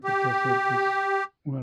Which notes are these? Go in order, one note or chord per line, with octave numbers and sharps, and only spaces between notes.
G4